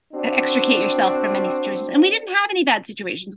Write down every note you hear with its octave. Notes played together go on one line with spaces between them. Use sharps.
C4 D4 F#4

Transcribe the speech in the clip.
extricate yourself from any situations. And we didn't have any bad situations.